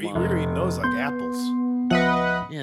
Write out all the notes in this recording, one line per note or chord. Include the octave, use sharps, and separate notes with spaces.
F1
B3 C6 G6
C#2 F3 B4 D#5 E5 F#5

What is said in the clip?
eat- we were eating those like apples. Yeah,